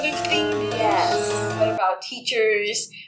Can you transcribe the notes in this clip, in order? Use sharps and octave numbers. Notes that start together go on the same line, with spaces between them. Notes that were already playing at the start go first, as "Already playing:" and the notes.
Already playing: F3
A2
G#3
A2
F3
A2
G#3
A2
F3